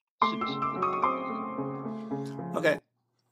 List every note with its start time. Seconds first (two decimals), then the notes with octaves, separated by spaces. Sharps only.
0.21 A3 C6 D6
0.41 D6 E6
0.48 C#3
0.62 D6 E6
0.76 F#3
0.82 C#6 D#6
0.93 C#6
1.02 C4 C6 D6
1.30 A3
1.58 C#3
1.85 A3
2.11 C#3
2.39 F3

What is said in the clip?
是不是这个？OK。